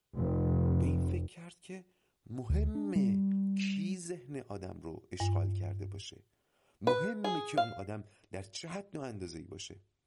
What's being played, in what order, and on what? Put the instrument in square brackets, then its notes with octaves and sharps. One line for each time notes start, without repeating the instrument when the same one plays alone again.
[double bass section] F1
[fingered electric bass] D2
D4
G3
[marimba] G2
[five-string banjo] B4
G#4
F5